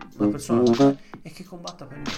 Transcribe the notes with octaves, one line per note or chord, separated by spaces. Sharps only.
G#2
A#2
B2
A#2
C#3